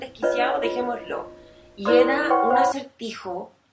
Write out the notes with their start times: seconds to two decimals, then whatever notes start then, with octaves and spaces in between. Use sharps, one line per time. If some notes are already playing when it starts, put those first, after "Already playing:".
0.23 D4 F4 B4 C#5 D#5
0.64 F4
1.85 E4 A#4 C5 D5 C6 D#6
2.30 B4 C#5 F#5 G5 C6 C#6
2.51 C5 F#5 B5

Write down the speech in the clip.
desquiciado, dejémoslo. Y era un acertijo